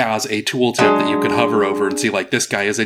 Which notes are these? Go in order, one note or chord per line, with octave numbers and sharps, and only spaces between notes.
F#3 G#3 D4 G#4